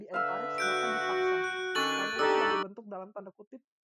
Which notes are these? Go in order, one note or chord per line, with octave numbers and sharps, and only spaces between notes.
D3 B4 E5 F5 E6
F#4 F#6 G6 D7
F#6
D#3 C#4 D4 A4 C#6 A6 F#7
D4 D#4 G4 A4 D5 E6